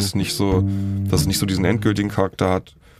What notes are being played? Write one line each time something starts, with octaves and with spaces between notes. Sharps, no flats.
D#3 F4
G2
C#2 D3
D#3
G#1